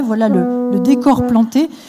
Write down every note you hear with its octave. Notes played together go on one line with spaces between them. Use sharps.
C#4
B3
B3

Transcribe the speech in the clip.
Voilà le, décor planté.